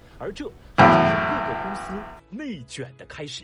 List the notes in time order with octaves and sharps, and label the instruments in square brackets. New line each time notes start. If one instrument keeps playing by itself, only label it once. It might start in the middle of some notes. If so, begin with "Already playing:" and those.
[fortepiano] B1 E2 A2